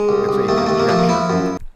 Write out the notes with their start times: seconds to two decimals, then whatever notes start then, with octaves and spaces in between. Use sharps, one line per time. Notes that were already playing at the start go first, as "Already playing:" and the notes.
Already playing: G#3
0.09 C2
0.29 C2
0.48 D#2 A3
0.58 A#3
0.66 D#2 A3
0.80 A#3
0.89 F3 A3
0.99 A#3
1.09 F3 E4
1.30 F#2